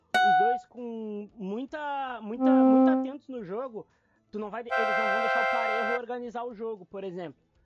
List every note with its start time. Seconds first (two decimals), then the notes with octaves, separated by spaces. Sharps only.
0.14 F#5
2.38 C4
4.71 C5 E5 F5 G5